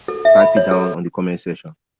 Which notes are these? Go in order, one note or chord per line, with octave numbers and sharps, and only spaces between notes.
A4
E5
B5
C#5
A4